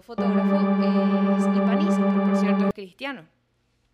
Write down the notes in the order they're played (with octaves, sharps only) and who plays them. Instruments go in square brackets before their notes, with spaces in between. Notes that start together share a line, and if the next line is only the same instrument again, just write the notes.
[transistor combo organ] G3 G#3 D5